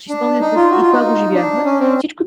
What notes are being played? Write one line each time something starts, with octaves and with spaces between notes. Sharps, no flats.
D4
D#4
F4
F#4
F4
D#4
D4
C#4
C4